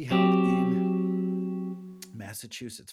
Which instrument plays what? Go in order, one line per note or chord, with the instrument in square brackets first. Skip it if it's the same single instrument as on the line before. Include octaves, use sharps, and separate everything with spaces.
[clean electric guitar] F#3 C4 G4